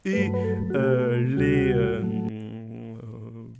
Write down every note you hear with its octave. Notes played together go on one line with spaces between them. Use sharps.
G2 F#3 A3 B4
B4
A4
F#4
B2 A3 G4
D2 C3 G3 F#4
A2 F#3 A3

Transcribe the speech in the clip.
et l'armée